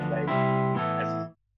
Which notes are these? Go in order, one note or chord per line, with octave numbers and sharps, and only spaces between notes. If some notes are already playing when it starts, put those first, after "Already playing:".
Already playing: D2 D3 F3 B3 D4
C2 C3 G3 C4 E4
A2 E3 B3 E4 A4